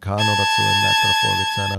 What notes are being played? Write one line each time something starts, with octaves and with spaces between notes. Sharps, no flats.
A5 G#6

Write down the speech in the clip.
kann oder zu in weiterer Folge zu einer